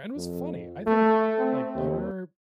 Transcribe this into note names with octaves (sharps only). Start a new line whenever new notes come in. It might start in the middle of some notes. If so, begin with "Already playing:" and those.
F2
A3
C4
D#2